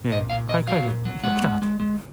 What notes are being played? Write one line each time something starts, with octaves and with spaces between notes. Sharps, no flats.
A#2 D#5
A#2 F5
A#2 D#5
F#3 F5
A#2
F#3
G#3 F#5
G#3
G#3
G#3